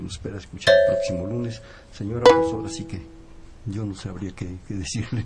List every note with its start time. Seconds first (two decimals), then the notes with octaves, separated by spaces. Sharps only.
0.67 C5 C#5 E5 A6 G7
2.26 E3 B4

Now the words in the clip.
nos espera escuchar el próximo lunes. Señora, pues ahora sí que yo no sabría qué, decirle